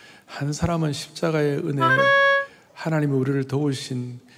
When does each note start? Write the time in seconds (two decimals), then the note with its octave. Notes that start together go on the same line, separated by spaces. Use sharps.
1.81 E4
1.89 C5
1.98 C#5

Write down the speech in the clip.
한 사람은 십자가의 은혜, 하나님이 우리를 도우신